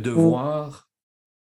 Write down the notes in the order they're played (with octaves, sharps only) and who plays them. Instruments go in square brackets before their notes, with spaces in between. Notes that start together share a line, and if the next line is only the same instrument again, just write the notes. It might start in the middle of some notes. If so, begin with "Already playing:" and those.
[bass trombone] E3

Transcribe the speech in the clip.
devoir